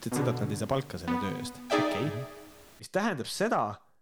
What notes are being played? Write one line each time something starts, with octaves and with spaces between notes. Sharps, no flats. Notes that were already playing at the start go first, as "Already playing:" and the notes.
B2 D3
B3
D#4 G#4 D5 E5 G5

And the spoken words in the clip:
ütled seda, et nad ei saa palka selle töö eest, okei okay. mm. -hmm. mis tähendab seda